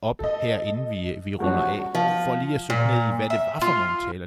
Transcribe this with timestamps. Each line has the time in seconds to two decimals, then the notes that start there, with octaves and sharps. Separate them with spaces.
0.19 A4 D#5
1.40 G2 F3 C#4 F#4
1.95 F3
2.70 A#2
3.30 E5
3.61 F4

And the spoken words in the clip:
op her, inden vi, vi runder af. For lige at søge ned i, hvad det var for nogle taler.